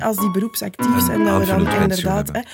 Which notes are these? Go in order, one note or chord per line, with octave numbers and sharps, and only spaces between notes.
C#6
B2
E4
G#2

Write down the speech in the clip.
als die beroepsactief zijn, dat we dan inderdaad,